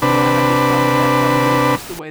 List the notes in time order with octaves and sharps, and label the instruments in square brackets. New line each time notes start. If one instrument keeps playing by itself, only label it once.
[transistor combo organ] C3 D4 B4